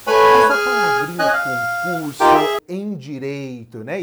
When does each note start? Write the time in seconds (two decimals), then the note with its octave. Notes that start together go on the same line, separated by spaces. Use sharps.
0.07 A3 B4 C#5 G#5 B5
0.50 G#4 G#5 F6
1.19 C#4 D#5 G#5 F#6
1.33 F5
2.20 D#4 F4 G4 A#4 G5
2.35 G#4 E5